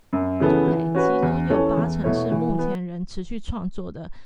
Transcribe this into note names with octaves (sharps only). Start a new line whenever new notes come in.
F#2
C#3 E3 B3 A4
E3
C#4 F#4 B4
E2
E3 C#4 A4
E2
B2 A3 E4 C#5
E3
B3